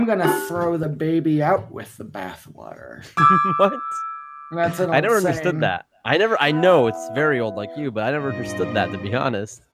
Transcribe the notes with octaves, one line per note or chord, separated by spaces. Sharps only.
D#4 G4 C5
D6 E6 G#6
B3 E4
G2 A#2 C4 D#5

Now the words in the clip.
I'm gonna throw the baby out with the bathwater. what? That's an I never saying. understood that. I never I know it's very old like you, but I never understood that to be honest.